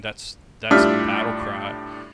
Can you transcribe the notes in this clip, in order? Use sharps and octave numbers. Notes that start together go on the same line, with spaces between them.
A2 G3 D4 F4 E5 F6